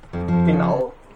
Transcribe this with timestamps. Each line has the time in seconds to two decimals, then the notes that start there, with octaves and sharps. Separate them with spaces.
0.13 F2 F3
0.28 F2 F3
0.53 C#3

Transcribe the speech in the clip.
genau